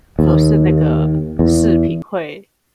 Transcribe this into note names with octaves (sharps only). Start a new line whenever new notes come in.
D#2
E2